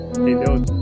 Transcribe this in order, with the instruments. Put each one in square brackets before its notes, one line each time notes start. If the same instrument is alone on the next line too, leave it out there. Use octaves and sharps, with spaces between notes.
[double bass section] B3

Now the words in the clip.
entendeu?